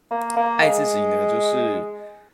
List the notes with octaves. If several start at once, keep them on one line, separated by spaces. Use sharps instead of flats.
A#3
A#3
G#3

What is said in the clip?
爱自己呢，就是，